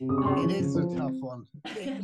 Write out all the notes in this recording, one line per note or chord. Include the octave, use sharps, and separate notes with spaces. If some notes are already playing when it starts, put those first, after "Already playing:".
Already playing: C3
C#3 D#6
C#6
C#3 C6
C#6
F3
C#3
F3
C4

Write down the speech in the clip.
um, it is a tough one. It